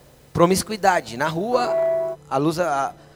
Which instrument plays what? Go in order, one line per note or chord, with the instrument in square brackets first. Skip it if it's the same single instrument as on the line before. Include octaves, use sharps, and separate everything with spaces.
[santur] G3 E4 F#4 E5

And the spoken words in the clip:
Promiscuidade. Na rua, a luz, a,